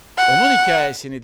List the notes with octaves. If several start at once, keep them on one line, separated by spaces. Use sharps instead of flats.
F#5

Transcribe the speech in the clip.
onun hikayesini